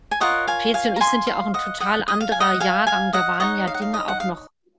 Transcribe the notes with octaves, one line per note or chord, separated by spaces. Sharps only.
G#5
F4 A#4 C#5 D#5 F#5
F5 G#5
F5 G#5
A#5
G#5 C6
F5
D#5 F#5
D#5 F#5
D#5
F5
G#5
D#5 F#5
F5 G#5
F5 G#5
D#5 F#5
D#4 F#4 C#5 D#5 F#5
F5
F#5
F5
D#5
F#5
F5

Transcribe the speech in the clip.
Pezi und ich sind ja auch ein total anderer Jahrgang. Da waren ja Dinge auch noch